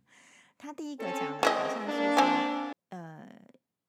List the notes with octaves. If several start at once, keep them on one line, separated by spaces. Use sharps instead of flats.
C4 C#4 A4
G#3 C4 E4 D#5
A#3 D4
C4 G#5